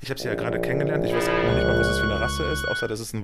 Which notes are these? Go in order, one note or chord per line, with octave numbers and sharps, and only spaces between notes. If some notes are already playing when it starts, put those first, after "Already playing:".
A#1
C#3 F3 E4
C#2 C#6 F#6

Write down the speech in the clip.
Ich habe sie ja gerade kennengelernt. Ich weiß noch nicht mal, was es für eine Rasse ist, außer dass es ein